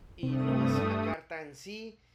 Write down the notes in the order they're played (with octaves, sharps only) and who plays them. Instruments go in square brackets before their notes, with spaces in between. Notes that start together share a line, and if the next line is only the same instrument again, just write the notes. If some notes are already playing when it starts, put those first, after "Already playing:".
[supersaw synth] G2 A3 D#6 [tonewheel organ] C3 C4